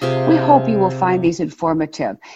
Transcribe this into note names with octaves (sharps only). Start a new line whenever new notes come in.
C3 F4 G#4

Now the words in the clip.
We hope you will find these informative